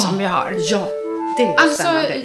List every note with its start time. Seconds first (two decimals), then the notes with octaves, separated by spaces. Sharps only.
0.15 F5
0.32 C5
0.50 A4
0.66 D5
0.83 A4
1.00 E4
1.18 A5
1.35 D5
1.52 A#4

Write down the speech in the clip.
som vi har. Ja, Det är, Alltså, spännande.